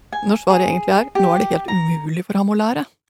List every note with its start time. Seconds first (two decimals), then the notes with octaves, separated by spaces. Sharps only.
0.13 G#5
0.50 G#4
1.15 G4
1.68 A#5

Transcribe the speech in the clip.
når svaret egentlig er nå er det helt umulig for ham å lære.